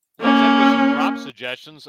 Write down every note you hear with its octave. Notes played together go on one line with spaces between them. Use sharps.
A#3 C#4